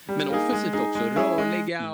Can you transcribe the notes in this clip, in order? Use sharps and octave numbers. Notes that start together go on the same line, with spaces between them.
G3
A#3 D#4 G#4
G#3
D#4 G#4
G#3
C#4 E4 G#4
G#3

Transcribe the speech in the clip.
Men offensivt också, rörliga mm.